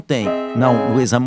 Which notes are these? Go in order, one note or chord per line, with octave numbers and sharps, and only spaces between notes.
C4 G#4 D#5 E5
C#3 C4 G#5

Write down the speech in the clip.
tem. Não, no exame